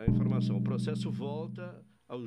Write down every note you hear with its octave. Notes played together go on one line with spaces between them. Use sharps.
B2 F#3 G#3 D4